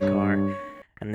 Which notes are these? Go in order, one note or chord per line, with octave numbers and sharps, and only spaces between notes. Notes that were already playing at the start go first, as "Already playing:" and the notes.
Already playing: G2 C#5